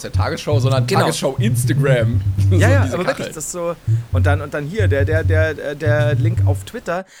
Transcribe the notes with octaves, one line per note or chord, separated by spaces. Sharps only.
F#2
A2
B2
B2
B2
B2
B2
C#3
C#3
A2
G2
G2
G2
A2
F#2
G2
F#2
F#2
G2
F#2
A2
B2
B2
A2
G2